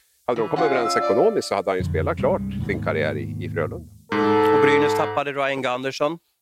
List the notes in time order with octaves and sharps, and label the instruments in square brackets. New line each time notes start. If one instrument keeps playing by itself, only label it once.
[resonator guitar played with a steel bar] E3
[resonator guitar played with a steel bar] C#4 F4 [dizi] F#5
[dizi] D#5
E6
D5
[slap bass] F2 D3
C2 G2 G3 G#3
D#2 G#2 B2
[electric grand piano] G#2 [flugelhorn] A4